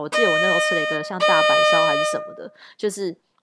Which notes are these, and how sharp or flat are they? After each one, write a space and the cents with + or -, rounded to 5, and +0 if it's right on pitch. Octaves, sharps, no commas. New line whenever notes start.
D#5 -25
D#5 -35